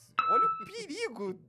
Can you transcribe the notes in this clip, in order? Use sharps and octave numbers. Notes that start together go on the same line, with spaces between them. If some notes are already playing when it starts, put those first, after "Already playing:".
E6